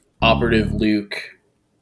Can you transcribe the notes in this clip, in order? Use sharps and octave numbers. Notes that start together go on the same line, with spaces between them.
C#2
D1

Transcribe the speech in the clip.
operative Luke